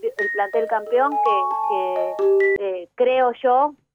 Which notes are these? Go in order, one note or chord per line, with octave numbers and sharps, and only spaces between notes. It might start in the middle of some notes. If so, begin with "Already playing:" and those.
A#6
D#5
A4
G#5
C#6
A5
G#5
D#5
G4
B6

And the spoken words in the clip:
el plantel campeón que, que eh, creo yo